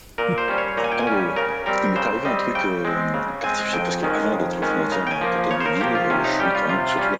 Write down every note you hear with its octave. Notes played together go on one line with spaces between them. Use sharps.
A#2 A#4
C5
G3 C#4
C#5
A#2 A#5
G#5
G5
G#5
G3 C#4
C#3 A#4
G3 C4 A#4
C#3 C5
G3 C4 D#5
C#3 G5
G#3 C4
C#3
G#3 C4 G#5
F2 G5
D#3 G#3 C#4
F2
D#3 G#3 C#4
C#3 A#5
G5
G#5
F3 A#3
C#3 C#5
C5
A#4
F3 A#3 G4
F4
C3 C#4
D#4
G3 C#4 G4
F4
C3 F4
F4
G3 C#4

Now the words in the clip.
en gros, il m'est arrivé un truc particulier parce que avant d'être le fondateur d'un portail immobilier, je suis quand même surtout